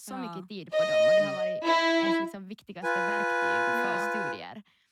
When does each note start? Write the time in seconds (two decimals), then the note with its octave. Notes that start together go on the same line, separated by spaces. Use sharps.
0.75 D#5
1.66 E4
2.82 F4 B4 G#5